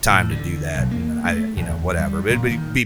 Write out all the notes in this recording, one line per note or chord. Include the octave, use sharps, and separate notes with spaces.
A2
D3
B1
A#3
A3
E2
G3
A#2
D#3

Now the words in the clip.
time to do that, and I, you know, whatever. But it'd be, be